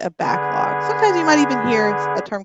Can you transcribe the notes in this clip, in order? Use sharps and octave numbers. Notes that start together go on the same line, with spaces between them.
D3 B3 G#4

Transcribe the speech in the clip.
a backlog. Sometimes you might even hear a term